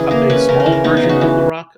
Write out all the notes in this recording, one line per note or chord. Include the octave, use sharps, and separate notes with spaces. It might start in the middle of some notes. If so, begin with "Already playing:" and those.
Already playing: C#3 E3 G#4
A#3 A#4
C#4 B4
C#3 A#4
A#4
E3
A#4
B3 D#4
D#4
C#3
F#4
E3